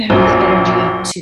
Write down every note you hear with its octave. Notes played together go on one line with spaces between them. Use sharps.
A#1 F#2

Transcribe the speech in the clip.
to have the energy to